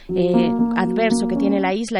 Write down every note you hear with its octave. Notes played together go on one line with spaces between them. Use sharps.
F#3
A#3
A#3
F#3
A#3
C#4